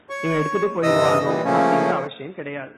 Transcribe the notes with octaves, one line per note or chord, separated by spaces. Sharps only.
C#5 C#6
G2 C3 E3 D#5 D#6 E6
A#2 E3 G3
C#3 F3 A3 A#3 C#4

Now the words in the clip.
இவன் எடுத்துட்டு போயிடுவானோ அப்படிங்கிற அவசியம் கிடையாது.